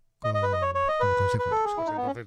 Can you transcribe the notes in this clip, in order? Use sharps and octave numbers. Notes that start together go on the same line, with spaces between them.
D#5
D#5
B4
D#5
C#5
C#5
D#5
B4
B4
A4
G#4
E4
D#4
B3
C#4